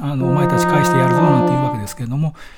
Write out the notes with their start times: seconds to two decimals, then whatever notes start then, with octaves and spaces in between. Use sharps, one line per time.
0.20 F3 D#4
1.14 D4